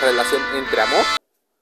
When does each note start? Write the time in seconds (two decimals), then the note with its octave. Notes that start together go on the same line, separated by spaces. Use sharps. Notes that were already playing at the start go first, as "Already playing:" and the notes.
Already playing: B3 D4 F4 B4
0.64 A3 D4 F4 A4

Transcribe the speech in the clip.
relación entre amor,